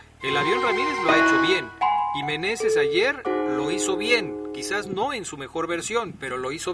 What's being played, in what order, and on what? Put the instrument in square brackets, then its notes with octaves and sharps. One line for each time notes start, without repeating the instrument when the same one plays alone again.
[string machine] F#4 A#4 G5 [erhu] C6
[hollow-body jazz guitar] E4 D#5 [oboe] F#4 [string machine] G#5 B5
[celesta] F#5 G#5 B5 C6
F#5
A4
[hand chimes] D#4 F#4 G#4 C5 F#5 D6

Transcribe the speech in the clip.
el avión Ramírez lo ha hecho bien, y Meneses ayer lo hizo bien, quizás no en su mejor versión, pero lo hizo